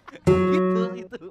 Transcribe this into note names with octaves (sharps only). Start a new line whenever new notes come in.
F#3